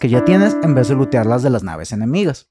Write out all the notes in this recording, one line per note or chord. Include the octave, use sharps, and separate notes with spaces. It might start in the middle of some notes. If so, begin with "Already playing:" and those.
D4 E4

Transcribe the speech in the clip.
que ya tienes en vez de lootearlas de las naves enemigas.